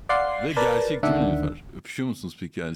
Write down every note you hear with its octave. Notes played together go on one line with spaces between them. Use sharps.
D5 F5 F#5 C6 C7
A#4 B4 D5 A5
D2 D#3 D4 E5 F#5